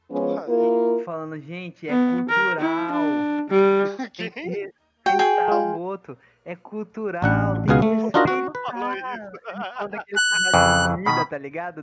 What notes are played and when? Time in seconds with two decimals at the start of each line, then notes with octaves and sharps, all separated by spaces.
0.11 F3 G#3 B3 C#4
0.48 A#3 E4 F4 A#4
1.89 B3
2.29 A#4
2.60 E4
2.91 D4
3.50 G3
5.06 F#4 G5
5.19 G#4 G5
5.48 G#3 F4
7.22 A1 D4 F#5
7.68 C#2 B2 B3 G#4 F5 G#5
7.82 A3
8.14 D4 D#4 F4 F#4 A#4 D#5
8.28 F#4
8.55 B4
10.17 F#6
10.54 F2 C#3 E3
11.06 B2 D#3 B5